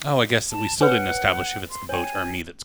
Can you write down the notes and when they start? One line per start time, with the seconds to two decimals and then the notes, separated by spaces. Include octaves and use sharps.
0.52 A5
0.81 B4 C#5 F#5 G#5
1.70 C6
1.89 C#5 G5 G#5